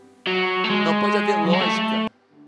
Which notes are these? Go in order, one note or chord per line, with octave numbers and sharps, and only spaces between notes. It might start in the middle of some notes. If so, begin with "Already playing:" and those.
F#3
A3
G#3
F#3
G#3
A3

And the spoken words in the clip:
Não pode haver lógica